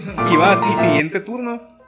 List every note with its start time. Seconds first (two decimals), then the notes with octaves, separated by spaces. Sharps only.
0.17 A#2 F3 A3 D6
0.32 C6
0.48 D6
0.62 A#5
0.77 A#2 F3 A3 E5